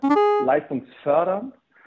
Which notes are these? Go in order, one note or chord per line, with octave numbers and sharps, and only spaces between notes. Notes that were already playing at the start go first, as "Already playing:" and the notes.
C#4
D4
G#4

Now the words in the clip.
leistungsfördernd